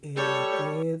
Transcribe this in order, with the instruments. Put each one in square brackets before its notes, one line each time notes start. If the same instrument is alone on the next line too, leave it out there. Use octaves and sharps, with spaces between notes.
[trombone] G3 [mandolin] G4 A4 [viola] C#5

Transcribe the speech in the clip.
eh, que